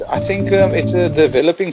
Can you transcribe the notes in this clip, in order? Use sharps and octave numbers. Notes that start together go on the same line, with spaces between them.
A1 D5
A2 G3 C#4
A1 D5
A2 G3 C#4
G1